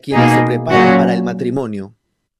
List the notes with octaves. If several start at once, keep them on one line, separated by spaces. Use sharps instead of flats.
B2 A#3 D#4 G#4
A#2 F#3 C#4 F#4